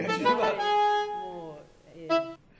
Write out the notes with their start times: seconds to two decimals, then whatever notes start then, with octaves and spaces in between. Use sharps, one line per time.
0.09 A4 A5
0.25 B4 B5
0.43 A4 A5
0.59 G#4 G#5
2.10 E4 E5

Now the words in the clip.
ー はい。もうええ